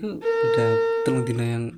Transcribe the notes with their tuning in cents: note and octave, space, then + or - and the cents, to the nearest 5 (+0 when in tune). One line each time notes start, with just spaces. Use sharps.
A#4 -35